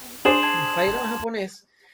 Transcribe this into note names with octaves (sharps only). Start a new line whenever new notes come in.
D4 G#4 C5 C6 E7 F#7
A5 G#6